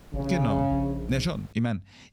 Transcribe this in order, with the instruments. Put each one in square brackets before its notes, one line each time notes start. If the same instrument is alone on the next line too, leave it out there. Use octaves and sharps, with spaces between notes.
[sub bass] A1 [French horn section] C#3
[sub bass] A#1